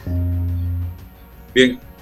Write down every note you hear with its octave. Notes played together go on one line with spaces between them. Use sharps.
F2